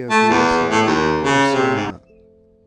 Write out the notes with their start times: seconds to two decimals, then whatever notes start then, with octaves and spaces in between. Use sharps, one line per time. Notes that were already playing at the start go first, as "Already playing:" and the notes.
0.10 A3
0.30 E2
0.70 A2
0.86 D#2
1.23 C#3
1.53 C3
1.74 G#2